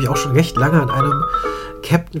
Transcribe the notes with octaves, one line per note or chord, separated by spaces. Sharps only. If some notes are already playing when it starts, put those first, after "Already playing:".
Already playing: E6
C#4 G#4 B4
D#4 G4 C#5 D#6
B5
B5
C#6
G4 B4 D#6
E6
D#6
E6
D#4 G#4 B4